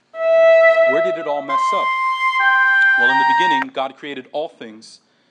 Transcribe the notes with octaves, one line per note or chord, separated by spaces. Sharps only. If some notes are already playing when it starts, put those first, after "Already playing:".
E5
C6
G5
A#5